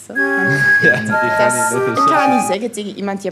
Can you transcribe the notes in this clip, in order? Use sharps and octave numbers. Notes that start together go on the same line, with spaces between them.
C#4 G4 G#6
G#6
D#5 A5 F6
G4
C#4 D#6
D5 G5 G#5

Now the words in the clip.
Zo. Want Ja, die gaan dat niet is- nog eens ik ga niet zeggen tegen iemand, je